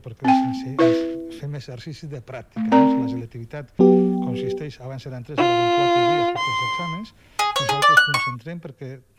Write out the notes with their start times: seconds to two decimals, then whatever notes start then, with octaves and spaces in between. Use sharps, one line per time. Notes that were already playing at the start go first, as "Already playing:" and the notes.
0.25 C4 G5
0.79 E4 B4 E5
2.56 A3
2.72 C4 A#4 D5 A#5
3.79 F#3 B3 G4
5.37 F4
6.38 C6
7.39 G#4
7.56 C#5
7.69 G#4
7.82 D5
7.97 F#6
8.14 C#6